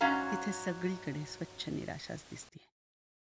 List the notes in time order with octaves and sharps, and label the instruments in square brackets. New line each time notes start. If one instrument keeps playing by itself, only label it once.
[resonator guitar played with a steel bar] G#2 F#3 C#4 F5 A#5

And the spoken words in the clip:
तिथे सगळीकडे स्वच्छ निराशाच दिसते